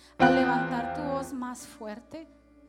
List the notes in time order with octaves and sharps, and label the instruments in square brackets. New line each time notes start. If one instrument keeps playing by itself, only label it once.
[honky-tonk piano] E2 C4 F4 G5 F#6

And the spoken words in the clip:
a levantar tu voz más fuerte,